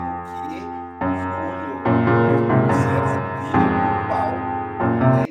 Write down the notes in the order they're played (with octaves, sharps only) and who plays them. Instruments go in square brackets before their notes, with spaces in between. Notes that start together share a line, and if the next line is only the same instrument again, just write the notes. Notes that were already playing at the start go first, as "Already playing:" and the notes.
Already playing: [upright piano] F2
F#2
F#2 A#2
A#2 C#3
A#2 C#3
G#2 C3
F#2
F2 G#2
F#2 A#2
C3